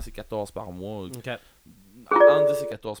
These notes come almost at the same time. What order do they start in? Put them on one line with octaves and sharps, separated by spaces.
G#4 F4 D5 A4